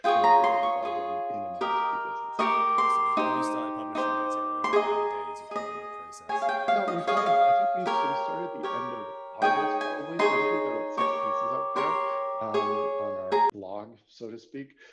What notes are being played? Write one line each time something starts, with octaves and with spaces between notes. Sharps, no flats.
F4 G#4 C#5 G5
A#5
C6
C#6
F4 G#4 C#5
G4 A#4 D#5
G4 A#4 D#5 C#6
C6
D#4 G4 C5
D#4 G4 C5
C6
G#4 D#5 A#5
G#4 D#5
G#4 C#5 G#5
F5
G5
F5
D#5
G#4 C#5 F5
D#5
F5
G4 A#4 C#5
G4 A#4 C#5
D#4 G#4 C#5 G5
G#5
D#4 G#4 C#5 C6
G4 A#4 C#5 C#6
G4 A#4 C#5 C6
G#4 C#5
G#4 A#5